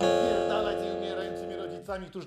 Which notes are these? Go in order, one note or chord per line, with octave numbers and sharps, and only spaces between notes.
F2 C#4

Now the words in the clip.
popierdalać z jej umierającymi rodzicami, którzy